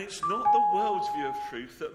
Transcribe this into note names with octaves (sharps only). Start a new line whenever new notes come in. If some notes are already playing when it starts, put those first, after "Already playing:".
D6
G#5